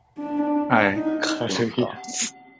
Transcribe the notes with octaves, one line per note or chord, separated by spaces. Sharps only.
D4
D#4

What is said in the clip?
はい。軽いやつ。